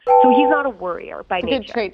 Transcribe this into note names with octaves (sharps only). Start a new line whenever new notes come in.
B4 G5 A5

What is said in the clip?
So he's not a worrier by nature.